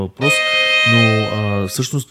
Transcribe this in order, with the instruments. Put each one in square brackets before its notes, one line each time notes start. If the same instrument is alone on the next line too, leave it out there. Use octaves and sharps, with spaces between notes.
[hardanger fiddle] C5 D#5